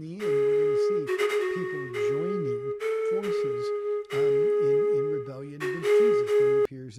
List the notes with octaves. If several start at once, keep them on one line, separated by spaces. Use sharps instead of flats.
G#4
F#4
G#4
G#4
F#4
G#4
A4
G#4
G#4
F#4
G#4
G#4